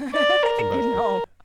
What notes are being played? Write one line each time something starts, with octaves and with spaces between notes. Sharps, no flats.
D5
A#4